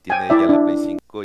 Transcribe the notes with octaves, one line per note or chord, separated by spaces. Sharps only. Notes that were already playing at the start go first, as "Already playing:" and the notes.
G5 G#5
E4 D5 E5
D4